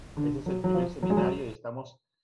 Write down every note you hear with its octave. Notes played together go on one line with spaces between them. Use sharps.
D3
F#3
F#3
F3
F#3
G#3
F#3